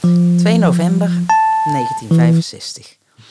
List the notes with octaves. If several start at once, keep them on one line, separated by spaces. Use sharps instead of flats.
F3
A5
E3